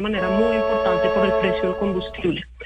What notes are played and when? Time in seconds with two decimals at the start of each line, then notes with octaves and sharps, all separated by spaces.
0.15 A3 C#5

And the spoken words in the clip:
manera muy importante por el precio del combustible,